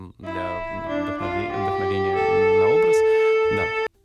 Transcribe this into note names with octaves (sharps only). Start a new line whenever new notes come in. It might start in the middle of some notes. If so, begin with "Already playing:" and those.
E4
D4
F4
G4
A4